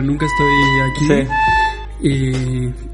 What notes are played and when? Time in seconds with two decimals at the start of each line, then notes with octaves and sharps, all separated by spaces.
0.21 B5
1.31 A5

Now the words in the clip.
Nunca estoy aquí. Sí. Y